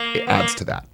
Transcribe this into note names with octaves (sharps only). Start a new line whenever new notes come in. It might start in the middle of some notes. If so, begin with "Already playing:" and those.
Already playing: A#3
B3
A#3